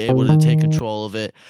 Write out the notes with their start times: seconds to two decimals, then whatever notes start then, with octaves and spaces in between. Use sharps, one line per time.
0.09 C3
0.29 D#3